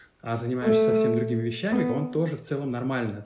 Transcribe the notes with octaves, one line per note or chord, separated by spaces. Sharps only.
A3
B3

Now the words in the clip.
а занимаешься совсем другими вещами, он тоже в целом нормально.